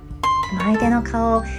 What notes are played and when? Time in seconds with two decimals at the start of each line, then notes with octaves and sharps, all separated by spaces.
0.23 C6
0.43 B5
0.60 C#5
0.74 A4